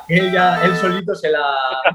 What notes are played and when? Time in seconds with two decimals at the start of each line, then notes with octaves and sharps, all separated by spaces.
0.19 E5 G5
0.39 B3 D#5 E6
0.57 A4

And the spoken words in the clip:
Él ya, él solito se la.